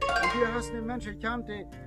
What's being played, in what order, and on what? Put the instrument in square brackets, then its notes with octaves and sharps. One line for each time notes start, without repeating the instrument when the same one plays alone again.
[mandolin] C#5
F5
G5
C6
A#4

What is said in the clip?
Und du hast einen Menschen gekannt, der